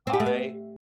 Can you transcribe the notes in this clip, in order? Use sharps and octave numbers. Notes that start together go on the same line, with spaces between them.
C4
G4
A3
B3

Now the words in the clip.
I